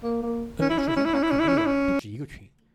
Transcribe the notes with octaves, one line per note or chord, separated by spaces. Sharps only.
A#3
A#3
C#4
E4
C#4
E4
C#4
E4
C#4
E4
C#4
E4
C#4
E4
C#4